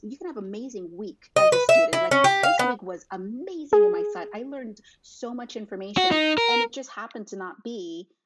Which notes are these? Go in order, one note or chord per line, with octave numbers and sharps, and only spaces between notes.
D#5
B4
E5
E4
C#4
G4
F5
B3
G#4
F#4
D#4
A#4